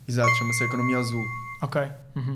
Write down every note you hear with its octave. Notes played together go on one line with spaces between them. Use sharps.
C#6 C7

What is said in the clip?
exato, chama-se Economia Azul. Ok. Uhum.